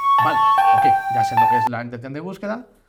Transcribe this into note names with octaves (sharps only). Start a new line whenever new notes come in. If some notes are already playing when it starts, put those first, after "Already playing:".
Already playing: C#6
A5
G5
G5
A5